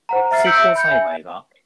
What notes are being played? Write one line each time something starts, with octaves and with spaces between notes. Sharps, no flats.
C5 F#5 A#5
E5 A#5 F6 A6 C7
E6 G6 B6 C#7 D7 F#7
E5
B5 G6 C#7
E5 G#5